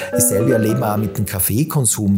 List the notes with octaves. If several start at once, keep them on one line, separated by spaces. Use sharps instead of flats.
C#5
B3 B4 D5
B4
E4
A4 C#5
G3
G4